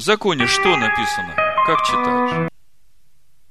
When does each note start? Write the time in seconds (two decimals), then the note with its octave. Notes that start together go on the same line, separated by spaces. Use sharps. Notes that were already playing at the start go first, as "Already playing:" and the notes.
0.40 G4
0.65 G#4
0.82 G#5
1.38 D#5
1.58 C6
1.75 D6
1.89 B3
2.31 E3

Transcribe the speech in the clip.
законе что написано? Как читаешь?